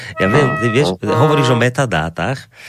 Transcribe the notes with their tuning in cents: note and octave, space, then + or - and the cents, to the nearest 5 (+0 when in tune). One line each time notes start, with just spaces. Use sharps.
E5 -45
D#3 +5